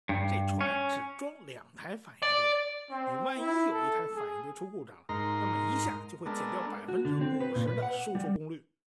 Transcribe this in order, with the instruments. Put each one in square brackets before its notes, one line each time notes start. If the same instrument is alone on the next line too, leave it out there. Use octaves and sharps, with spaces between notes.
[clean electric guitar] G2
C#4
[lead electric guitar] D5
[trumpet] C4
E4
A4
G#4
[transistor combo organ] G#2 D#4 A#4 A#5 C6
G#3 B3 D4 A4 A#4
[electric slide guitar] F#4
D3
C4
B4
A#2
B4
F#5
G3